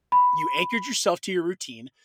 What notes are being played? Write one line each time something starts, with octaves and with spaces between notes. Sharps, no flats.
B5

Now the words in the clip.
You anchored yourself to your routine.